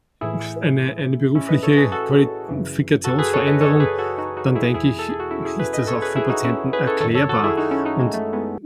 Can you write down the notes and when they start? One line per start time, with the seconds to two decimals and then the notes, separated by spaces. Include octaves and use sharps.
0.21 A2 E3 E4 G#4
1.35 C#4 E4
1.48 B4 D#5
1.63 A4 C#5
1.77 G#4 B4
1.92 F#4 A4
2.49 F#2 C#3 E3
3.04 F#4 A4
3.19 G#4 B4
3.34 A4 C#5
3.47 B4 D#5
3.61 A4 C#5
3.80 G#4 B4
3.99 F#4 A4
4.18 D#4 F#4
4.37 D#4 F#4
4.55 E4 G#4
4.74 E2 B2 E4 G#4
4.99 A4
5.09 G#4
5.20 F#4
5.31 C#4 E4
5.45 E4 G#4
5.59 G#4 B4
5.73 B4 D#5
5.87 A4 C#5
6.02 G#4 B4
6.16 E4 G#4
6.29 D#4 F#4
6.44 C#4 E4
6.73 G#4 B4
6.87 A4 C#5
7.00 D#3 A4 C#5
7.04 F#2
7.14 A4 C#5
7.29 F#4 A4
7.44 E4 G#4
7.57 D#4 F#4
7.71 C#4 E4
7.85 D#4 F#4
7.99 G#3
8.14 A3
8.33 G#3 B3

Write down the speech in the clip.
eine, eine berufliche Qualifikationsveränderung, dann denke ich, ist das auch für Patienten erklärbar. Und